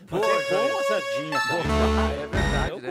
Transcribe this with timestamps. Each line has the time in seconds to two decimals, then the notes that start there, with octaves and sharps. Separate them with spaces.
0.23 C#5
1.32 A5 E6
1.65 D2 A3
2.33 G1 C#2 A#6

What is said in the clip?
Pô, é bom a sardinha, cara. Boa, é verdade, eu né?